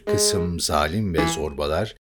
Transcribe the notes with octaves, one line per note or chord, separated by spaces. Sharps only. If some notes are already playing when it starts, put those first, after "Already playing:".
G#3
E3